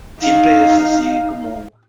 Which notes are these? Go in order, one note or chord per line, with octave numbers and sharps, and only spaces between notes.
D#4 F5